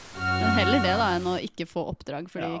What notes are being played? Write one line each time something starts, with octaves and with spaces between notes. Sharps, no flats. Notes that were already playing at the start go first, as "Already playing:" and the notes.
F#2 F#4 F6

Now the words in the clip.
Men heller det da enn å ikke få oppdrag fordi Ja.